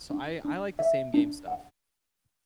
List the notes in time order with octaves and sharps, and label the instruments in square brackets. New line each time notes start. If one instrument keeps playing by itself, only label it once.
[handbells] D4
D4
E5
D4
F#5